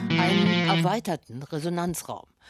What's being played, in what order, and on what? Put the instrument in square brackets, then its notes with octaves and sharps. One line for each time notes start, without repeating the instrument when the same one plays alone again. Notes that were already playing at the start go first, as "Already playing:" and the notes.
Already playing: [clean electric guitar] A2 F#3 A#3
[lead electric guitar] E3
F3
F3
E3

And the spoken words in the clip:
einen erweiterten Resonanzraum.